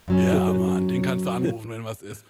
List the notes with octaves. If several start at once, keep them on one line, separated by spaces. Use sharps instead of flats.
F#2 F#3 C#4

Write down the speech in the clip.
Ja, Mann, den kannst du anrufen, wenn was ist.